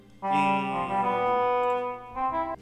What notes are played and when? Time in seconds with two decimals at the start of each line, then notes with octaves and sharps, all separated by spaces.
0.23 G3
0.71 F3
0.88 G3
1.03 B3
2.15 C4
2.32 E4